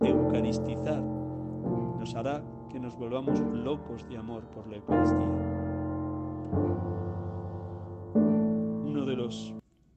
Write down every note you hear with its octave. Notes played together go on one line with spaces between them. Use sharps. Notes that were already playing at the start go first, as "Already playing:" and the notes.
F1 F2 D#3 A3 D4
C2 A#2 F3
D#2 D3 G3
F1 F2 D#3 A#3 F4
G1 F2 D3
A1 A2 A3 D4